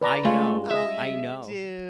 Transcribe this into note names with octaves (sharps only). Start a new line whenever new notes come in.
B4 D5 A#5
G#3 A3 C#4 F4
G#4 D#5 E5